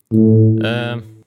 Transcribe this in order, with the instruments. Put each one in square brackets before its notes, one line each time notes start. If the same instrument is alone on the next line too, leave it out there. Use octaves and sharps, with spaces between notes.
[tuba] A2